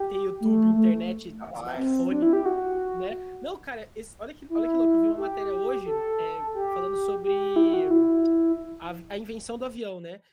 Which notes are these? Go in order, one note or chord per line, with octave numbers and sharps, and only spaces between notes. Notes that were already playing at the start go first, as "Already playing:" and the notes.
Already playing: G4
A3
A3
C4
D4
E4
G4
F#4
E4
G4
A4
G4
G4
E4
F#4
E4